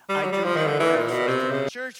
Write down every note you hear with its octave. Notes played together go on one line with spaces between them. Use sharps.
G3
F#3
G3
F3
D#3
D3
E3
A#2
B2
C3
C#3